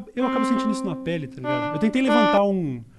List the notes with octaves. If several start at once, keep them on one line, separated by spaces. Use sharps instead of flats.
C4
D4
D4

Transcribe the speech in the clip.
eu acabo sentindo isso na pele, tá ligado? Eu tentei levantar um,